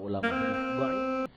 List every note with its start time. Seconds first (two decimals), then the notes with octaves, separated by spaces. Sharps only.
0.23 A#3
0.31 C4
0.53 C4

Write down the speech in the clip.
ulama hadis, baik